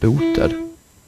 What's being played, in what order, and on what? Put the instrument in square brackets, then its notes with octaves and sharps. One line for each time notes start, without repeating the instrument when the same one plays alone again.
[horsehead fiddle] E4